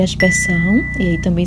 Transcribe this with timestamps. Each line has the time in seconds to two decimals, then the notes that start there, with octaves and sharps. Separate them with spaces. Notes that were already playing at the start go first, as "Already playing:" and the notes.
0.20 B6